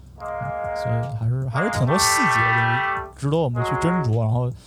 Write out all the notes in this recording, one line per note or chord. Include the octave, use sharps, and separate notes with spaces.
G#3 A#3
G#3 A#3
G3 A3
F#3 G#3